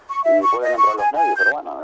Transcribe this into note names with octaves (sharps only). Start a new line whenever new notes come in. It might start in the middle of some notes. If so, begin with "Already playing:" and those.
C#6
E5
C#6
D#5
C#6
G#5
G#5
G6